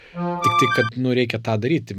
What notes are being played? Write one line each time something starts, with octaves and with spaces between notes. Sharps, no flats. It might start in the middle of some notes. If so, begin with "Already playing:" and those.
F3
D6
G6